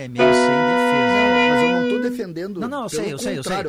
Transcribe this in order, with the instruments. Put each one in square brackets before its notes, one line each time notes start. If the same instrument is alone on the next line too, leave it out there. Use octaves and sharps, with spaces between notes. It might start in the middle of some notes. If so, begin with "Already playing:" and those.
[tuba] B3 [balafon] F#4 E5 [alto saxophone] B4 [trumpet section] F5 A#5 B5